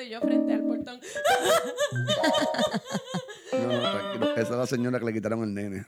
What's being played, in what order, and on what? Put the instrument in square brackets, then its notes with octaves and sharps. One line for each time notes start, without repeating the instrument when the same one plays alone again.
[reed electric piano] A#3 C#4 D#4 D5 D#5
D5 G#6
B4
B2 G6
C#5 D#5 E5 F#5 A#5
[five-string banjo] C4
G3
D4